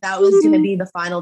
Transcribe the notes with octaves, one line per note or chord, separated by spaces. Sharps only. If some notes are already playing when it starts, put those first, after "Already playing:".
G4
G4
D#4